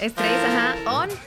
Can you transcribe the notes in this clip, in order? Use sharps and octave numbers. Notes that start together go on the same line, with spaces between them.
F3 E4 A4 A#4